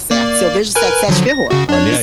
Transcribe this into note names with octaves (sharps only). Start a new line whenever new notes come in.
A#3 D5
A#4 B4 G#5
D3 F3 F#3
A#6
C#3 F#4
D4 C#5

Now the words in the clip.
certo. Se eu vejo 77, ferrou. Olha e aí.